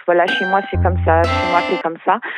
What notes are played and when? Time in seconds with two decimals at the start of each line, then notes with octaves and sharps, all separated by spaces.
0.28 G5
0.75 F2
1.24 C4 D4 E5